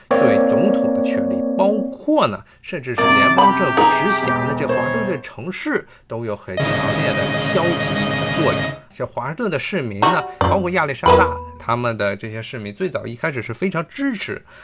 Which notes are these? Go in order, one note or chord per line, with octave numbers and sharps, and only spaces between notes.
A#3 C4 C#5 D5
F#2 C3 A#3 D5
G4 B5
D#4 G#4 A#5
E1
C5 C#5
G#1 C#3 D#5
F#3 G3 F#4
F#2 D5
E2 A#3 B4 B5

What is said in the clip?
对总统的权利，包括呢，甚至是联邦政府直辖的这华盛顿这城市，都有很强烈的消极的作用。像华盛顿的市民呢，包括亚历山大他们的这些市民，最早一开始是非常支持